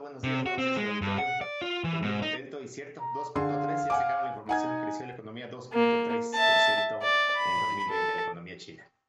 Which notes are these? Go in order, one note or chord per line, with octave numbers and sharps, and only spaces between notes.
C3
F#4
C4
G#3
G2
F#5
D5
F4
E3
G#2
D#4
A#5
D3 G#4 F5 C6
F#5 G#5 D6
D#4 F#5 G#5 G#6
A#3
E5 A5
D5
B5
A4